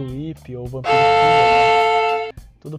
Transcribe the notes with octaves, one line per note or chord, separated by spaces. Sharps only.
A4 F5